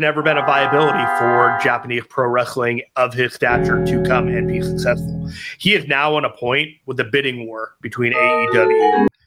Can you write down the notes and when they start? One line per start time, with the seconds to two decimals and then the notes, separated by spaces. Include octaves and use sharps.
0.21 B3 F4 G4 G#4 F5
3.50 E1 C#3 F#3
8.13 A#4 D#5 A5 D#6
8.30 A#4 D#6
8.48 F#4 A5
8.63 A4
8.79 A#4 F#5 G#5
8.92 G#3 B3 C#4 G4 G#4 A#4